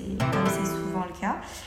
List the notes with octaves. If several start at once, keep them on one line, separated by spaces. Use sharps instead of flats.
C3 E3
D3 F3
E3 G3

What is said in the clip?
comme c'est souvent le cas.